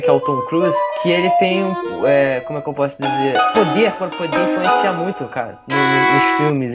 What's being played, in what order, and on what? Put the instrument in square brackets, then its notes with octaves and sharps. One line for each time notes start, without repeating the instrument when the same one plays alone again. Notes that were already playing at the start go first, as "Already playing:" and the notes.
[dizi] B4
C6
D5
B5
D#5
F5
F4
A#4
E5
[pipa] D4 F5 G#5
D#5 F#5
F#3 C#4 D#4 A4
A#4
C4 D4 D#4
B3 G#4 A#4 F#5
[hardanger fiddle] E4 F#4